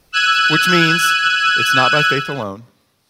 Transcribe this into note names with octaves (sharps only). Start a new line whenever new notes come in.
E6 F#6 G#6 D#7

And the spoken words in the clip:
which means it's not by faith alone